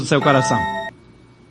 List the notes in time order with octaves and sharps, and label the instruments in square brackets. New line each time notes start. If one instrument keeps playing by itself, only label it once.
[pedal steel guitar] G3 E6 F#6 [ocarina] E5 [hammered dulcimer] A5 [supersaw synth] A#6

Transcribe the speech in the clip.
no seu coração.